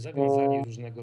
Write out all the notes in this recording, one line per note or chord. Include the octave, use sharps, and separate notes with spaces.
C#3